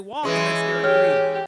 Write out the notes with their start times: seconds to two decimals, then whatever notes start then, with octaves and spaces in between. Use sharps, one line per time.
0.23 E3 G#3 C#4
0.83 G4 C#5 F6